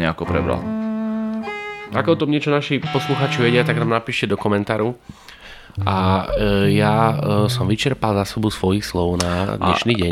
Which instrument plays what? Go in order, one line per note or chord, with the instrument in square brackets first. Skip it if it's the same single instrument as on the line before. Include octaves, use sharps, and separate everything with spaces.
[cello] F2
A3
G#4
G#2
[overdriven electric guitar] D#3 F#5
[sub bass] G2
E1
D3
B2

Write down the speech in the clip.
nejako prebral. Ako o tom niečo naši posluchači vedia, tak nám napíšte do komentáru. A e, ja e, som vyčerpal zásobu svojich slov na dnešný deň.